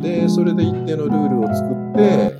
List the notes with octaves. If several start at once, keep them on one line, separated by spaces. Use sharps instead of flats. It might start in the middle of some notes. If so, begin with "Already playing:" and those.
Already playing: D3 F3 G#3
F3 G#3
B2
G#3 B3
F5
B2 E5
G#3 B3 C5
C#5
C5